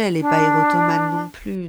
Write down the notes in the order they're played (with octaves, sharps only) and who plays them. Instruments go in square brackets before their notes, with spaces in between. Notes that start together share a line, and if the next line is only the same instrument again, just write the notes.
[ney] D4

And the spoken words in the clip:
Elle n'est pas érotomane non plus.